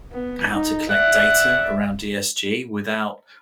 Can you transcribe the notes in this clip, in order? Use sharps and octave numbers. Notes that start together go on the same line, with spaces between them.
B3
D#4
D5 E5 F#5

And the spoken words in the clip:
how to collect data around ESG without